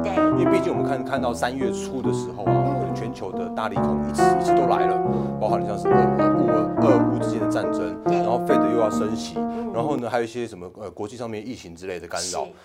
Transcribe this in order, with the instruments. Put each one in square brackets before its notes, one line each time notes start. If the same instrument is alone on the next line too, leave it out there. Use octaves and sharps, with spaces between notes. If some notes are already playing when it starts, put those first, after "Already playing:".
Already playing: [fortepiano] E2
D#4
C3
E4
C3 F4
E2
G3
B2
C2 F4
B3
A#3
D2
F3 F#4
F4
F3
F#4
C#2
F3
G4
C#2 F#4
D#4
F3
D#4
A#1 E4
D4
D#4
A3 D#4
D#4
A3 D#4
F3
A#3 D#4
D#2
A#3
D#3